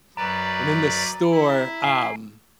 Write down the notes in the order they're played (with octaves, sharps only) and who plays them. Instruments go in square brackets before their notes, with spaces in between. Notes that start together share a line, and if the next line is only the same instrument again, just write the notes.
[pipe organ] F#2 B4 D5 [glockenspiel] A#5
[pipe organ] E4
[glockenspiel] G#5 C7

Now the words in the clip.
And in the store, um,